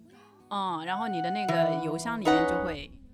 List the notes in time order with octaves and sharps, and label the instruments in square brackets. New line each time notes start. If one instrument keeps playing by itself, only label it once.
[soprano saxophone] F#5
[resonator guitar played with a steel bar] E3
[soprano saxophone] C#4 [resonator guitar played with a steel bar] D#4 B4 F#5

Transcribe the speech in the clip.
嗯，然后你的那个邮箱里面就会